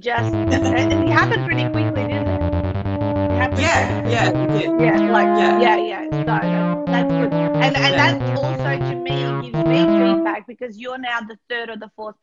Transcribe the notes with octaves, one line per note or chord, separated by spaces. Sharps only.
A2 E4
G#2
F#2
G2
G#2
G2
A#2
B2
C3
B2 D#4
A2
G#2 D4
G#2
F#2
F2
F2
F#2
G2
G2 D4
G#2
G2
F#2
F#2
G2 D4
G#2
A2
B2 D#4
C3
D3
E4
D#3
G#3
F4
D#4
D3
D#3
F3 D4
F3 C#4
E3
E3 D4
D#3
C#3 C#4
B2
B2 C4
C3
C3
C#3 F4
C3
C#3
D#3 E4
D#3
F3
G#3
G3